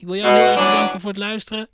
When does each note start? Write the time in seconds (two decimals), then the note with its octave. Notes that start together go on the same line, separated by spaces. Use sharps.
0.23 B2
0.57 E3 F#3 C#4 D4